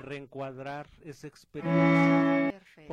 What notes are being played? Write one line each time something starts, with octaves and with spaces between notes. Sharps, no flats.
E3 C#4